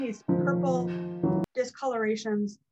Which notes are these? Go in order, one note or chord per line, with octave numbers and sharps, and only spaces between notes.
D#3 F3
E3 F#3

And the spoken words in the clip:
these purple discolorations,